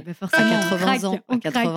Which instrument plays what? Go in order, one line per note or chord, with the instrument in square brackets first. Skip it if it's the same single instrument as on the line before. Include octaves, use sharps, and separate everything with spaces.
[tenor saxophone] E4 [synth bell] G6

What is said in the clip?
bah à forcément. on 80 craque, ans, à 80 craque.